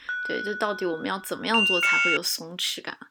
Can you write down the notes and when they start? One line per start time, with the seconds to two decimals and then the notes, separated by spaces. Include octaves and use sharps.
0.09 F#6
1.54 F7
1.83 F6 C#7 E7